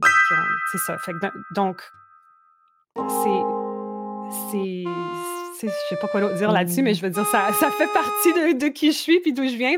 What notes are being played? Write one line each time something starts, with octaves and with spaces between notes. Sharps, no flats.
D#6 E6 G6 B6
G#3 C4 A#4
F4
D5
F3
G#4 D#6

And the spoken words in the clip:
qui ont, c'est ça. Fait donc, c'est, c'est, je sais pas quoi dire là-dessus, mais je veux dire, ça, ça fait partie de, qui je suis puis d'où je viens.